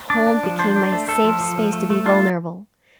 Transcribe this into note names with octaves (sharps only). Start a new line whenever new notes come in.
D4 D5
D4
F3
D4 C5
D4
A3
A3 A4
F3
F3
F3
A3
A3
D4 F4